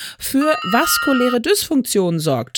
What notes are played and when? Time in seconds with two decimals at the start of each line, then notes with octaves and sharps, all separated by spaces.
0.41 D#6
0.52 A#6
0.62 E6
0.72 A#6
0.83 F6